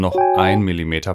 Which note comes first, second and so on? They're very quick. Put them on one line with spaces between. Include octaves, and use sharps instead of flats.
C#5 F#4 G5 G#5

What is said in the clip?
noch ein Millimeter